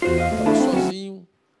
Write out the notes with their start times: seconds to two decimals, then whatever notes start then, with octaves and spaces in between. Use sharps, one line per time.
0.02 E2 F4 F#4 C5 C7
0.18 D#5 F5
0.32 A3
0.46 A3 D4 E4 A5
0.60 C4
0.73 F#3 C#4 F#4